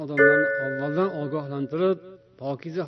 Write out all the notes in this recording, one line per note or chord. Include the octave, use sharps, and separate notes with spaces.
A4 C#5 F#6 A6 C7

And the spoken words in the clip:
odamlarni avvaldan ogohlantirib pokiza